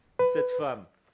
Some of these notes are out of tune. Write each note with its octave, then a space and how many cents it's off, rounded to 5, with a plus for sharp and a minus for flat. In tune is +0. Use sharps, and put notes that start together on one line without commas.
B4 +15